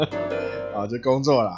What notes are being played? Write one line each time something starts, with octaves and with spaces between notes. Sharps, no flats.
E3 F#3 D4 D#4 C#5
C4 A#4 B4 D5